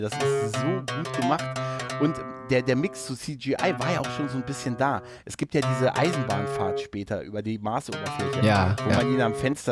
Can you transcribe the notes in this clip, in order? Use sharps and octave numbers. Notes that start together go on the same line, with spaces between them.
D3
C#3
C3
B2
C3
E3
F3
C3
C3
B2
C3
B2
C3
B2
C3
C3
C#3
C3
C#3
D#3
D3
C#3
C3
C3
C3
C3
C#3